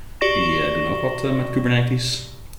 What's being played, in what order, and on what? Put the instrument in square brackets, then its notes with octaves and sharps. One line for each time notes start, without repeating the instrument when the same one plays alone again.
[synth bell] F#4 G4 D5 C#6 A#6 E7